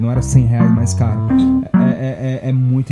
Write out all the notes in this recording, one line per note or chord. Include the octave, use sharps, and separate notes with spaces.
C2
F3 A3
F#2
A2
D#1 C4
F#3 A#3